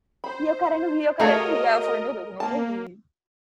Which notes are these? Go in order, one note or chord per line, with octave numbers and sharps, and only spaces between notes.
C5 B5
A3 F#4 G#4 A#4 C#5 D#5 F5
A#3 A5